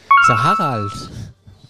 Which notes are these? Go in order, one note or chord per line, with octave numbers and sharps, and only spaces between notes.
C#6
F6
E6